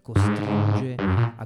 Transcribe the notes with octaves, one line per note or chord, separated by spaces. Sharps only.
G2
G#2
G2
F#2
A#2